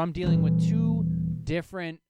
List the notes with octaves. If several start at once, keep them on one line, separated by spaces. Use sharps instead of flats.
D#1 E3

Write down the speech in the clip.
I'm dealing with two different